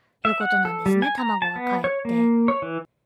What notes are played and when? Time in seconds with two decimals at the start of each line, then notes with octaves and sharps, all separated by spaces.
0.25 E5
0.41 F#5
0.65 A4
0.86 G3
1.02 G#5
1.18 A#5
1.42 A5
1.56 B3
1.84 C#5
2.05 A#3
2.48 C#5
2.62 E3